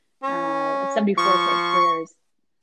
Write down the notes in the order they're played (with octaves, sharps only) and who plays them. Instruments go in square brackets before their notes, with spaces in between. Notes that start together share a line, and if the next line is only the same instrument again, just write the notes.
[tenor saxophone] C#4
[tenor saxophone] F3 [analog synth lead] C#6